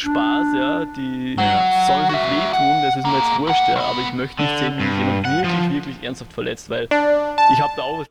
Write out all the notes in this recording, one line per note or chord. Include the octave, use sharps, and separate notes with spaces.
D4
F#3
F#4 E5
F#5
G#2 A#3
G2 F#5
C2 B3
D3
G2
F#5
F3
D4
A5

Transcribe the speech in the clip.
Spaß, ja, die ja. sollen sich wehtun, das ist mir jetzt wurscht, ja, aber ich möchte nicht sehen, wie sich jemand wirklich, wirklich ernsthaft verletzt, weil ich habe da auch was